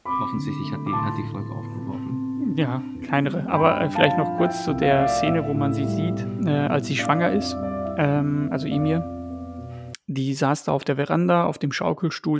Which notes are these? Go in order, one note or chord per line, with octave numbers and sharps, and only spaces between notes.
C4 B5 D6
D3
A3
D6
A2 A5 C6
A2
B3
C3
C3
D4
C4
E2
G3
G2 G5 B5
G2
F5 A5
F3
E4 E5 G5
C2
F5
E5
A3 D5 F5
A2 E5
A2
G3
B2
B2
E4
D4 D5 F5
E5
F2
D5
G3
D5
E4 E5
C3
B3
F2 D5 F5
F2
B3
B2